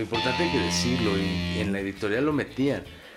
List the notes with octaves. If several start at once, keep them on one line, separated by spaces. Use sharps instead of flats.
F2 A5